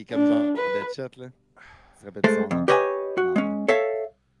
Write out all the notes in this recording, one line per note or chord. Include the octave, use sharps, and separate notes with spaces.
D4
B4
G#3 A3 A4 C5
F2
G4 B4 C#5 D#5 F5 G#5
F#4
G#3 C#4
A4 C#5 E5 F5